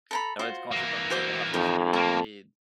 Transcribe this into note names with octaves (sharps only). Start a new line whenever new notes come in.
A4 A#5 B5
F4 F#4 C5
E3 A#3
F#4 C5 D6
F2 D#4 D#5
A3 A#3 A5